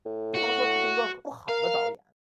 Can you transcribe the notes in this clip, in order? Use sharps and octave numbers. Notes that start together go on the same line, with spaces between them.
A2
F#4
A#4 F5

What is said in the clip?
不能说他是一个不好的导演，